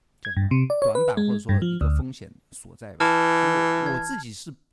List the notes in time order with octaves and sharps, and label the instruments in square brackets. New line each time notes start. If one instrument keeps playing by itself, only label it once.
[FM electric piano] G#6
G2
C3
D5
C#5
B4
G#3
G2
F3
D2
[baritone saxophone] E3 [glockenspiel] A5 F6
[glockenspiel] G#6